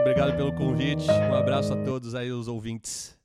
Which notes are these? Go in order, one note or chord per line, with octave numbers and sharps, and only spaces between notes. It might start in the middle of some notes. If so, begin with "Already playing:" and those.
Already playing: D5
E2
D#3
G#2 D#5
D5
G#3